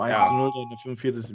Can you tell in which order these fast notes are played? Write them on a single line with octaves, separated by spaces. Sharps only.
F#5 C#6 G#5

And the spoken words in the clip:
1 Ja. zu 0 in der 45.